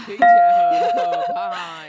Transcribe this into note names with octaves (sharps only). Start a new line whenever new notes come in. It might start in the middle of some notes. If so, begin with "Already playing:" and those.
F5